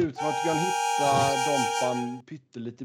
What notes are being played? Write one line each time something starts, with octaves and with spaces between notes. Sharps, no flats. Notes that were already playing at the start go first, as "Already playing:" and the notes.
A#4 G5 G#5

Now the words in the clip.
ut som att du kan hitta Dompan pyttelite